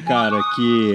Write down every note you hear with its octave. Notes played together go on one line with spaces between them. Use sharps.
G#5
D6
F#6
C#6
D#6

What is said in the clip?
cara, que